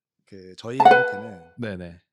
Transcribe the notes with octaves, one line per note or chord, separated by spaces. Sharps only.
A5
F#5
B4